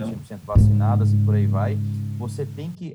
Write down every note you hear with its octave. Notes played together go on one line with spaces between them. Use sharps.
G#2 C#3